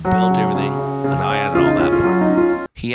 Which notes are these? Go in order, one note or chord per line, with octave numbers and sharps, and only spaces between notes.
F#3 F#4
C#3
C#3
C#3
C#3
C#4
C#3 F4
D#4
C#4 F4
F4
F#3 F4
D#4
C#4
F4